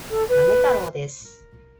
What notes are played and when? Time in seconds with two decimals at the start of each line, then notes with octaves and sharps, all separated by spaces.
0.09 A4
0.29 B4